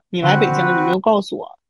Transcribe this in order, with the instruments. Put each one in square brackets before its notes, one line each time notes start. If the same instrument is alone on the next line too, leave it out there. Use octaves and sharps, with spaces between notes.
[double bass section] D3 [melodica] C4 F#4 B4